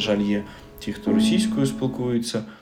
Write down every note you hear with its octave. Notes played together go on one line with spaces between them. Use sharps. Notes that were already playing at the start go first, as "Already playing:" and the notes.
Already playing: C#3 A3
A2 A3 C#4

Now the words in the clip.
жаль, є ті, хто російською спілкується.